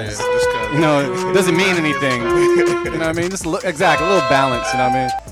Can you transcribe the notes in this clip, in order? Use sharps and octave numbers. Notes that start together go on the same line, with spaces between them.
B4
F#3
C#5
F4
C5 E5
G5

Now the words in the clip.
Yeah, just 'cause. You know, it doesn't mean anything. you know what I mean? Just look exactly a little balance. You know what I mean?